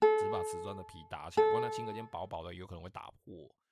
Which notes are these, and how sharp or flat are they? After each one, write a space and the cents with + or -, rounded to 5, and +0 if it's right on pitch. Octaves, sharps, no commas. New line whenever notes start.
A4 -30
A4 -20